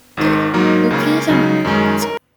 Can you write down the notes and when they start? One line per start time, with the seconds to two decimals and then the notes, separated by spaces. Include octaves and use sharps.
0.17 G#1 G#2 D#3
0.53 G#2 F#3 A#3 D#4 A#4
0.90 C#2 C#3 A#3 C#4
1.28 C#2 C#3 F#3 D#4
1.65 F#2 D#3 G#3 C#4 A#4
2.02 A#4